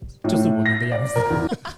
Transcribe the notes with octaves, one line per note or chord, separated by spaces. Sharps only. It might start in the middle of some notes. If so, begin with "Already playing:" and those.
A2
A#6
D5
A#4
E2